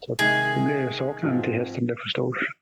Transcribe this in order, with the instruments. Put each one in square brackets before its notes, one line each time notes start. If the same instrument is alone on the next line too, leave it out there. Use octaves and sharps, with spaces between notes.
[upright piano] C3 D#3 G#3 [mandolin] G#4
[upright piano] G#2 F3 C4 F4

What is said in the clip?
Så det blev saknaden till hästen blev för stor.